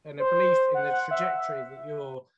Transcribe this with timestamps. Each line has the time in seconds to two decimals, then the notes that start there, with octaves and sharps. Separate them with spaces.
0.19 C5
0.74 F#5
0.93 F#5
1.11 E5